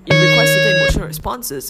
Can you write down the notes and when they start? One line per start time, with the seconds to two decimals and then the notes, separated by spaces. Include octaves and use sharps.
0.11 D#3 C#5